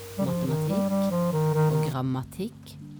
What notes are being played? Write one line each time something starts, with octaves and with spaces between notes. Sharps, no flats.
G3
F3
D#3
G3
G3
F3
D#3
D#3
D#3